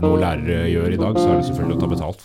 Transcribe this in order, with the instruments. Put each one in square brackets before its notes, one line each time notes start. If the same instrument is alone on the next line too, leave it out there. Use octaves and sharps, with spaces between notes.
[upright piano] A#2 [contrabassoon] D#3
[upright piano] A#2
A#2
A3
G3
D2
[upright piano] D2 [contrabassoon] E3
[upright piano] D3 [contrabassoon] F3
[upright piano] C3
C3
E2
F3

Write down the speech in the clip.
det noe lærere gjør i dag, så er det selvfølgelig å ta betalt